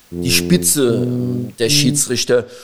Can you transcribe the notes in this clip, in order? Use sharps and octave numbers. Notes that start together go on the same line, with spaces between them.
F2
B2
D3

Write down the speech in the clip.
die Spitze ähm, der Schiedsrichter.